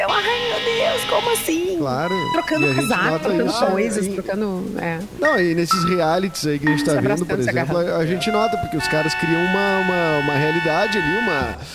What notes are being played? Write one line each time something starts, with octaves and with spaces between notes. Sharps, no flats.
G#3 C4
B5
E6
D#4
C#5
A#6
E6
D4
F5
F#4 A5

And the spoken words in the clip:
Eu, ai meu Deus, como assim? Claro. Trocando a gente casaco, trocando isso. coisas, Ah, e- trocando. É. Não, e nesses realities aí que a gente tá Se vendo, por exemplo, a, a gente nota, porque os caras criam uma, uma, uma realidade ali, uma,